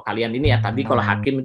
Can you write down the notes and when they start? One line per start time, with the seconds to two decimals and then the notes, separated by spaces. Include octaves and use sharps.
0.45 A2
0.72 G#2
0.85 A2
0.96 G#2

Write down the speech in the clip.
kalian ini ya tadi kalau hakim